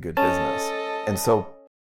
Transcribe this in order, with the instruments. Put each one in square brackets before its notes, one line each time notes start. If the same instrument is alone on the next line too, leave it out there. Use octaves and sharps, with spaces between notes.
[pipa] C#4 [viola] A4 D#5 [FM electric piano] A5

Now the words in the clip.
good business. And so